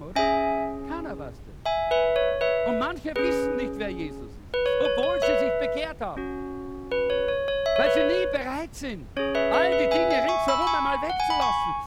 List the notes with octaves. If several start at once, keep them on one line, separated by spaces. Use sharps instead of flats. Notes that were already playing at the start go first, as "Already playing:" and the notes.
C#4 G#4 E5 G#5
E5 G#5
B4 E5
C#5
B4 E5
C#4 G#4 B4
B4
C#5
C#5
C#5
B4 E5
C#4 F#4
B4
C#5
C#5
C#5
E5
C#5
B4
C#5
C#4 G#4 C#5
B4 E5
B4 E5
B4 E5
E5 G#5
E5 G#5
G#5 C#6
B5 E6
B5
G#5 C#6
F#5
G#5
B5
G#5 C#6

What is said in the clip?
oder? Keiner weiß das. Und manche wissen nicht, wer Jesus ist, obwohl sie sich bekehrt haben. Weil sie nie bereit sind, all die Dinge ringsherum einmal wegzulassen.